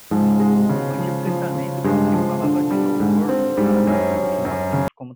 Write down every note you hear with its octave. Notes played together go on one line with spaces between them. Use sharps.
G#2 F3
G#3
C#3
F3
F3
C#3
G2 G#3
F3
D3
G3
G#2 D3
C4
G#2 G3
F#2
F#2
F#2
C#3